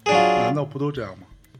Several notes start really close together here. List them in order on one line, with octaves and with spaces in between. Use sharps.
G#4 D4 F#3 F4